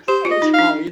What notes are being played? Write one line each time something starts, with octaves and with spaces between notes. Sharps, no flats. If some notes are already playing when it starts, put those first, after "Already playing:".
G4 C5
F4
D#5
D#4
D4 F5